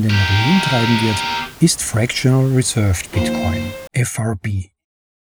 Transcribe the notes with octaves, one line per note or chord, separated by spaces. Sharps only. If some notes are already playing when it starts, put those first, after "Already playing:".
G4 A#4
D#2 F3 C5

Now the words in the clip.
den Ruin treiben wird, ist Fractional Reserved Bitcoin, FRB.